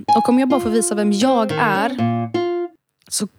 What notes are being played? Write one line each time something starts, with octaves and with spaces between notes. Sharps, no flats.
G#5
F4
C4
D#3
C#4
A#2
F4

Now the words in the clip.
och om jag bara får visa vem jag är så